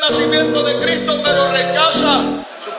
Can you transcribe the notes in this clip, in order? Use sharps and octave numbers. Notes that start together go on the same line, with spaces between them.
D#2 B2 A#3
G1
C#3 F3 C5
E1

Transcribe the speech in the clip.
nacimiento de Cristo, pero rechaza,